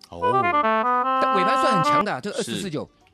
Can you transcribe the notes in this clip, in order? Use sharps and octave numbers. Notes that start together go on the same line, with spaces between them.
B4
G4
F4
D4
A3
B3
C4
D4